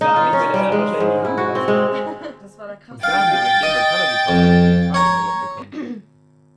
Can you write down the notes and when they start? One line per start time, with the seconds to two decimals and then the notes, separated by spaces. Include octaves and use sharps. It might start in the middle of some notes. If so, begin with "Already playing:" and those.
0.01 D#4
0.16 F4
0.33 C#4
0.54 G3
0.72 G#3
1.00 G#2
1.25 E4
1.38 F#4
1.55 C4
1.68 G#3
3.03 F5 G5 A6
3.63 D#5
4.28 F2
4.94 C#5 A#5